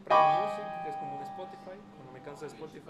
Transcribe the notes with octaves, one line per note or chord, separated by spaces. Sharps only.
D#5 G5 G#5 B5 C#6 D6